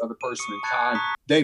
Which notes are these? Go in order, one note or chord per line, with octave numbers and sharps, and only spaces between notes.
D#7
C#6 D#6 C#7
A5 B5 F#6 G#6 A6 C#7
A#5 C#6 D#6 B6